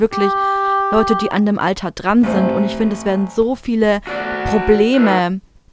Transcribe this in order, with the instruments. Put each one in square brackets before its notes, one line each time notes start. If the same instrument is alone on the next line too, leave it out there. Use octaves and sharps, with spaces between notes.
[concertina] G4
[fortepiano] A1 C4 C5
[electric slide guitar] F#4 D5
A3 D4 D#4 F4 B4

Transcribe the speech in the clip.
wirklich Leute, die an dem Alter dran sind. Und ich finde, es werden so viele Probleme